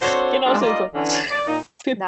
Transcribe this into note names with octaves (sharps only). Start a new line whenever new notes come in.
C4 D4 F#4 A4 C5 C#5
G3 A#3 B3 D4 F4 A4
G3 A#3 D#4 F4 D5 D#5
D3 E3 C#4
D5
A#2 D#4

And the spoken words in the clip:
Genau so Ach. ist es. Für Na.